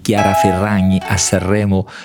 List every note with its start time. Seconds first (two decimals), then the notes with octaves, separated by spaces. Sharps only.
0.17 E5 F#5 G#5
1.01 F#4 A4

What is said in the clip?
Chiara Ferragni a Sanremo